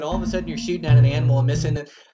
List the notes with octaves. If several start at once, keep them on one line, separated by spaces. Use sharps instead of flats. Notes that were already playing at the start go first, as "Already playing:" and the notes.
A3 A#3
B2
D#3